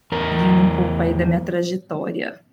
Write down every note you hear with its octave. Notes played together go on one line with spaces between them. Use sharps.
E2 A#4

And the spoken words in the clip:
seguindo um pouco aí da minha trajetória.